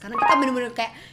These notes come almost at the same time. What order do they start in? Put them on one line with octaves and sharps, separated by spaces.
C#6 D#6 G#5 A#5 C6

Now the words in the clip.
Karena kita bener-bener kayak